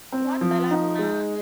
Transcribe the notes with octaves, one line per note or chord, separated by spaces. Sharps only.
C4
F3
D#4
G#3